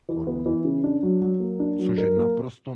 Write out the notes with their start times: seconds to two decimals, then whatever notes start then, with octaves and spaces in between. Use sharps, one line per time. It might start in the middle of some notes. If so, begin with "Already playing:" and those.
0.09 E3
0.27 B3
0.46 E3
0.65 C#3
0.84 D4
1.03 F#3
1.22 F#3
1.40 A#3
1.60 D4
1.79 F#3
1.98 A#4
2.17 A#3